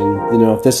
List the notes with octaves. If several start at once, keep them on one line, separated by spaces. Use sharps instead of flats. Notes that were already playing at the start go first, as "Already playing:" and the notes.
Already playing: A#4
G2 D3 F3 G#3 C4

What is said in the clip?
and you know if this